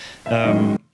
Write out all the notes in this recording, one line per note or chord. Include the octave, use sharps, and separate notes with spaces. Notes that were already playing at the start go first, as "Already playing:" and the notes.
E5
F#2 D#3 G#3 D#5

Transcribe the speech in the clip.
Ehm,